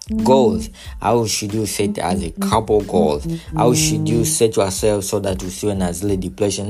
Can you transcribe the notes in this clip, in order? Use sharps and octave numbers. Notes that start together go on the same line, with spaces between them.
A3
G#3
G3
G3
G#3
E3
D#3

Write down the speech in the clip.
goals how should you set as a couple goals? How should you set yourself so that you see an zile depression?